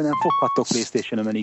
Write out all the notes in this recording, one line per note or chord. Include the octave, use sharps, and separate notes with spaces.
C6
A5
C#6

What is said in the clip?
nem foghattok Playstation-on,